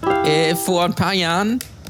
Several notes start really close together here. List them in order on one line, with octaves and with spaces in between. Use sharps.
E4 G4 F5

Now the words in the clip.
äh, vor ein paar Jahren